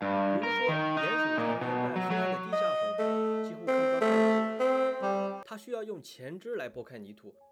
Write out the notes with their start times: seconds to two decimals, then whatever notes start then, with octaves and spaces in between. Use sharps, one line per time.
0.02 G2
0.43 A#4
0.68 D#3
0.97 D#4
1.37 A#2
1.61 B2
1.96 F#3
2.10 F#3
2.53 D#5
2.99 A3
3.67 C4
4.01 A3
4.60 C4
5.02 G3